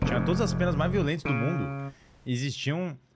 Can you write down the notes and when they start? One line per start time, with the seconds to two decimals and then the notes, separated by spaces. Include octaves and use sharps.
0.02 F1 G#2
1.25 C#3